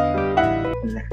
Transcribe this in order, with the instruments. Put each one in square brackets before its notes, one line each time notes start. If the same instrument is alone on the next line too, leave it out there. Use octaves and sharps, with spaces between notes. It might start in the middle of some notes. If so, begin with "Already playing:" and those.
Already playing: [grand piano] D3 B3 D#5 F5
G3
E4 E5 F#5